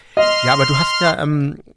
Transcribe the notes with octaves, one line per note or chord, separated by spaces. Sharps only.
D#5 C6 F6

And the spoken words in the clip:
ja, aber du hast ja ähm,